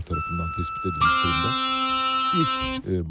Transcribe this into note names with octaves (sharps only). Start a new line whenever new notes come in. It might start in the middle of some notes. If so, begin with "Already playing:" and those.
E6
C4 D6 F6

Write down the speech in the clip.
tarafından tespit edilmiş durumda. İlk e,